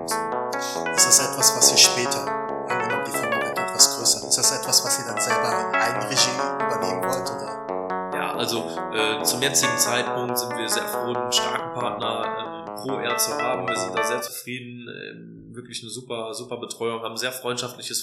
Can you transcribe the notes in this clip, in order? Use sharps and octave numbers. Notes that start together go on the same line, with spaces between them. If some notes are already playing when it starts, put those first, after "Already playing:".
Already playing: E2
A3
B2
C#4
E2
B4
F#3 C#5
C#3
A3
C#2
F#3
C#3
A3
C#2
F#3 B4
A4
C#3 B4
C#2 E5
D5
C#2 C#5
D5
F#3 E5
C#3
C#2
C#2
A3
F#3
C#4
G#2
E5
A3 D5
F#3
C#4 E5
G#2
F#3 D5
C#3
A3
F#2
F#3
C#3
A3
F#2
F#3
D3
E2
E2
F#3
D3
E2
E2
D4 C#5
G#3
B2
B2
D4
G#3
B2
B2
A3
E3
G#2
G#2
A3
E3
G#2
G#2
A3 E5
D3
E5
F#2
E5
F#2
A3 D5